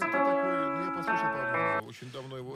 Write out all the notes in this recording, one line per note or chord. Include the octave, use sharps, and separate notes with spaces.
E4
C#4
A3
E3